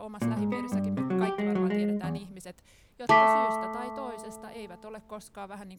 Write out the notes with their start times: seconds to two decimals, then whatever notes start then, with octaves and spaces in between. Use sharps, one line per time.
0.22 A#2
0.37 G#2
0.52 B3
0.72 G2
0.97 C3
1.10 F#3
1.23 G4
1.38 G#3
1.55 F#3
1.70 G#3
2.04 E2
3.09 A3 A5 D6 B6